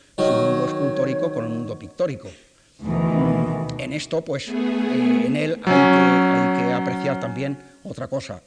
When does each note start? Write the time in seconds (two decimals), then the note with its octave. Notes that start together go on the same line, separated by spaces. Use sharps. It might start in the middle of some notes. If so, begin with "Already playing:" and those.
0.18 D#3 F#3 C#5
2.82 D2 B2 D#3 E3
4.45 A3 B3 G#4
5.67 F#3 C#4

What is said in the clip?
su mundo escultórico con el mundo pictórico. Mm, en esto, pues, eh, en él hay que, hay que apreciar también otra cosa.